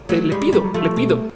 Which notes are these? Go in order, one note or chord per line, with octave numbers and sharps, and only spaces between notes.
F#3 A3
G3 G#3
F3
F#3 G3
F#3
F3 A3
B2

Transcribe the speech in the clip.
te le pido, le pido,